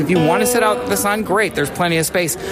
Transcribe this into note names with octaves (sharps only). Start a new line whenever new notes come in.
B3